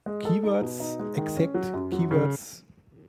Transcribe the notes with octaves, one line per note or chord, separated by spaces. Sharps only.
G#3
A4
D#4
B2
D#4
G#3
D#3
C#4
F#3
F#2
F#3
C#3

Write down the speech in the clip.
Keywords, exakt Keywords